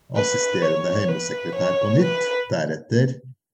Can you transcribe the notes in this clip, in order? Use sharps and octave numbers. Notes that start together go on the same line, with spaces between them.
B4
C#5
B4
C#5
B4